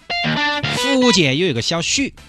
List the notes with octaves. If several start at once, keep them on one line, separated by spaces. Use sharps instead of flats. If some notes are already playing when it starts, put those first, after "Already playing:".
F5
D#2
D4 D5
D2 F5
B3 B4
B4